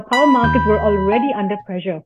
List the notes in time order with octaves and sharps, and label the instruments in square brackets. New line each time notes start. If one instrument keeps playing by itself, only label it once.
[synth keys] B5
[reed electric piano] D#2 G6
G#5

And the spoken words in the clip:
power markets were already under pressure